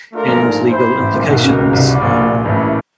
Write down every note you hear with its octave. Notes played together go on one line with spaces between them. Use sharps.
A3 D4 F4 A#4
A#1 A#2
G#2
E4 G4 C5
A1 A2
A#1 A#2
B1 B2 A#3 D#4 F#4 A#4
C#2 C#3
C#2 C#3
C2 C3
D4 F#4 B4 D5 F5
A#1 A#2
A1 A2 G3 A#3 C#4 E4